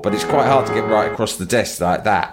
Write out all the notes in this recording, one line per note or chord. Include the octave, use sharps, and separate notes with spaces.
E2 G#4
B2 F#3 A4
A2 G#4
F#3 G#4
A2 G#4